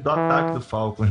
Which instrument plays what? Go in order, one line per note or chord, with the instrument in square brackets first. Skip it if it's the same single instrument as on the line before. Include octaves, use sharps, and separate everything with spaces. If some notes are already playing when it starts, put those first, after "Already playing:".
[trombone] E3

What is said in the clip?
do ataque do Falcons,